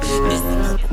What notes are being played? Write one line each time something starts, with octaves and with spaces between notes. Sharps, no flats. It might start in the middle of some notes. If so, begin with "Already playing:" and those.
Already playing: C#4
C#3
F2
F2
G3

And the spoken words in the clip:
It's the Purple